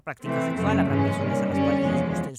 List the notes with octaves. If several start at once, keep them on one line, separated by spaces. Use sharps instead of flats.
C3 E3 A3 C4
F#2 C#3 F#3 A3
G#2 E3 G#3 C#4
C3 D#3 G3 A#3
F#2 D3 G3 C#4
E2 C3 F3 G#3